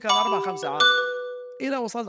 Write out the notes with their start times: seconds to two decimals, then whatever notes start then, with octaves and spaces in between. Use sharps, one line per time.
0.09 F#5 B5 D6
0.27 G4
0.45 F#5
0.63 B4
0.80 B4 D6 F#6
0.98 B4